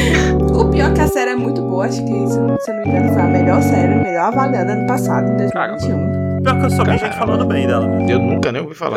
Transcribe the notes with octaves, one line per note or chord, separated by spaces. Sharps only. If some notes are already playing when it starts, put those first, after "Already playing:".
Already playing: D2 D3 F#3 B3
E4
F#4
G4
B2 A#3 C#4
G4
A#4
C#5
E5
G2 D3 A#3 C#4 G5
F#5
E5
F#5
B2 G3 B3 F#5
E5
F#2 C#3 F#3
F#5
F#5
F#5
G5
G2 F#3 A#3 C#4 D5
C#5
E5
G5
E5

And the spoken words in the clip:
O pior é que a série é muito boa, acho que, se, se eu não me engano, foi a melhor série, melhor avaliada ano passado, em 2021. Pior que eu só vi gente Caramba. falando bem dela mesmo. Eu nunca nem ouvi falar.